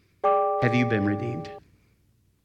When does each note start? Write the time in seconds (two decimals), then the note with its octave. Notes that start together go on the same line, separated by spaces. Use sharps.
0.24 G#4 D5 G5 D6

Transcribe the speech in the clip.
Have you been redeemed?